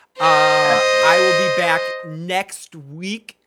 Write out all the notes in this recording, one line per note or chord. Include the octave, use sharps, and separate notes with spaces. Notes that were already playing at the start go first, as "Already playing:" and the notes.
C5 D#5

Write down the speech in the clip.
Uh, I will be back next week.